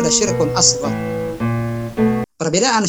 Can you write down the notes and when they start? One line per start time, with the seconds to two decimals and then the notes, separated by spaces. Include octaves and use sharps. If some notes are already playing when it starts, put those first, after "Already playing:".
Already playing: A#3
0.26 B2
0.83 A2 E3
1.40 A#2
1.97 B2 A3